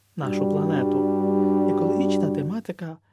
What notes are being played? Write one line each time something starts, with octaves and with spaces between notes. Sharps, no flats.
G2 G3 D4 F#4